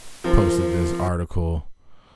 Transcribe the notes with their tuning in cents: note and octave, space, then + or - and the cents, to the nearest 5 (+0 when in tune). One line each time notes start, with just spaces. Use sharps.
F3 -30 C4 +0 A#4 -30